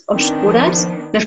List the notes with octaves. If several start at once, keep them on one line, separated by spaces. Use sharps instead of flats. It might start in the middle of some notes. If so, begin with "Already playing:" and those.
D#3 B3 C4 D4
F3